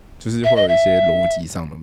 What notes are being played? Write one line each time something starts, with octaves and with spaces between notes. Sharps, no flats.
E5
D#5
E5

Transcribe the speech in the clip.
就是会有一些逻辑上的。